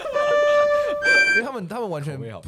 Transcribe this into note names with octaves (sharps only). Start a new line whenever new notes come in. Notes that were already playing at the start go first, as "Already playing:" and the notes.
D5
G6 D7